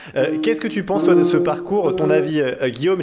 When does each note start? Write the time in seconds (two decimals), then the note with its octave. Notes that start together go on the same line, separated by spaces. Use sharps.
0.19 D#3
0.94 D#3
1.02 F3
1.84 F#3
1.99 F#3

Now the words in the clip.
euh, qu'est-ce que tu penses toi de ce parcours Ton avis, euh, Guillaume?